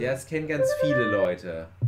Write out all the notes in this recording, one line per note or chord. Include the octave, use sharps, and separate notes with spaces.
C5
D5
C5
D5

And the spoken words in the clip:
Ja, es kennen ganz viele Leute.